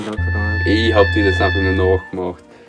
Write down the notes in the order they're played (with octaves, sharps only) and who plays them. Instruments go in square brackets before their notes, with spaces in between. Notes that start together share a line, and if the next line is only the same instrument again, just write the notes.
[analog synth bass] F2 [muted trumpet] A5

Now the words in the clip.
ich da gegangen. ich hab dir das einfach nur nachgemacht.